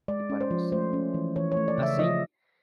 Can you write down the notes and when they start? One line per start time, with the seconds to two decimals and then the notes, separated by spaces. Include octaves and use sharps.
0.08 G#3 D5
0.30 C#4
0.41 C5
0.51 F3
0.72 A3 C5
0.93 C#4
1.14 E3
1.36 E3 C#5
1.52 C#5
1.57 A3
1.68 D5
1.78 C#3 E5
1.99 F3 D#5